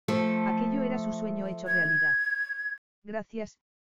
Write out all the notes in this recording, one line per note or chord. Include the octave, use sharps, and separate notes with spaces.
F3 A3 A4
G#6